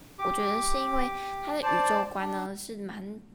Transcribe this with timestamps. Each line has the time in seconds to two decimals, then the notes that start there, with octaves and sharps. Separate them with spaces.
0.19 G4 D6
1.63 C5 D5 A5
2.19 D4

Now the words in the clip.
我觉得是因为它的宇宙观呢是蛮